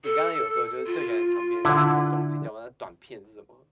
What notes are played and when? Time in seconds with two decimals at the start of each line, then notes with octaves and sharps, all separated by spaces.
0.05 A4
0.86 F4
1.65 D3 E4 F#5